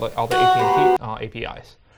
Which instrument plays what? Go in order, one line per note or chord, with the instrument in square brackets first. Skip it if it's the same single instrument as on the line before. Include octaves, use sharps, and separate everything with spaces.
[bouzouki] F#4
[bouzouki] B3 [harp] G4 C5 A#5
[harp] F#4